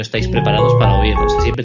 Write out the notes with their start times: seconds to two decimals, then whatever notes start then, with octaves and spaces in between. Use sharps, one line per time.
0.18 A#1 F#3
0.36 D3 G#5
0.58 A#2 B4 C6 C#6
0.83 B1 G5 A5
1.16 G1 G#4 G#5 C#6
1.38 D#2 E6